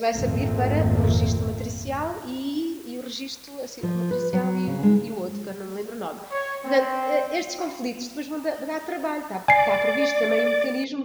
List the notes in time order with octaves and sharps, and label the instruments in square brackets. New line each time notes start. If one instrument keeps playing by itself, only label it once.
[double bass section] G#1 F2 A#2 A3 A#3 C4
[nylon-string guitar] F3
B4
F#3
C#3
G#3
[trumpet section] C#5
C4
[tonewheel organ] D5 [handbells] G#5 C7